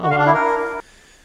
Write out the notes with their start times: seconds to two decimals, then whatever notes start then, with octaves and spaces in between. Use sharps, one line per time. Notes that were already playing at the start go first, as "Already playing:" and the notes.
0.03 F#4
0.11 F5
0.18 D4
0.26 E4
0.34 A#4